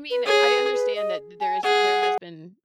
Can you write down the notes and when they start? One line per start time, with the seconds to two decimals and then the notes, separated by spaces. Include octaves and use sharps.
0.10 B4
0.26 G#4 C#5
0.50 B4
0.73 B4
0.95 D#5
1.41 G#5
1.64 G#4 F#5